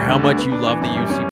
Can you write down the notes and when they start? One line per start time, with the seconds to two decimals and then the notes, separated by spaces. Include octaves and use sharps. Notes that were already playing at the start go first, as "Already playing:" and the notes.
Already playing: D2 G3
0.09 D3
0.23 D2
0.37 B3
0.52 D4
0.67 E3
0.81 F#2
0.96 G3
1.10 C#4